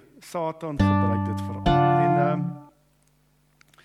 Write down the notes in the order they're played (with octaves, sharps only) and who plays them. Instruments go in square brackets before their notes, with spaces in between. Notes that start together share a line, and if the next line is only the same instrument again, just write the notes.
[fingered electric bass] G2 [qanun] D4
[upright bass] C#3 F3 [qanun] D4 F#5 [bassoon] F4